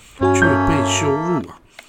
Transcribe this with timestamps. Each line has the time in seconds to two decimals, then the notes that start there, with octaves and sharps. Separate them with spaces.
0.21 G2 C#4 E4 F#4 G#5
0.42 A#3 A4 C#5 E5 G6